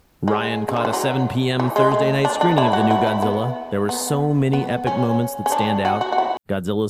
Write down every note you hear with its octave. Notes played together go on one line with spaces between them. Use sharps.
G#3
C#3
D3
E3
F#3
E3
G#3
A3
D4
D4
E4
F#4
E4
E4
B3
B3
B3
C#4
C#4
D4
F#4
F#4
F#4
E4